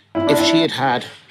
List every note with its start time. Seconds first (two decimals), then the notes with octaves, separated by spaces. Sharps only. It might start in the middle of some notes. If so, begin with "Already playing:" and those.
0.15 E4
0.27 D4
0.39 E4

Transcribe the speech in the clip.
if she had had